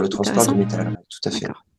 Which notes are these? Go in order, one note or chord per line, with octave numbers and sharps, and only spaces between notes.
A#2 G#3 D#4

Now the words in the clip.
le transport du métal, tout à fait.